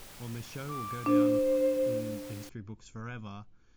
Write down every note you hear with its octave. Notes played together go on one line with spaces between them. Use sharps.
D6
D4 C5